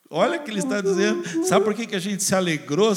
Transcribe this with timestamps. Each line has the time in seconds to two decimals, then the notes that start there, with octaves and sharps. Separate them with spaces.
0.15 D4
0.54 D4
0.64 C4
0.83 G4
0.93 F4
1.33 E4
1.43 F#4
1.53 G4
1.62 A4